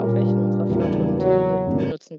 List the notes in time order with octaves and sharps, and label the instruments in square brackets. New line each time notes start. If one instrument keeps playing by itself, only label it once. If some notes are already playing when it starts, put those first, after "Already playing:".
Already playing: [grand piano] A#2 G3 C#4 G4 A#4
[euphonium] G2
[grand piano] E2 C#3 F#3 A#3 E4 [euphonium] G2
[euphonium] F#3
[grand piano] G1 D3 A#3 D4